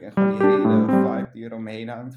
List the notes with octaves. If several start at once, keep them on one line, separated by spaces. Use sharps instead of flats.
G3
D4 G4
A2
G3 C4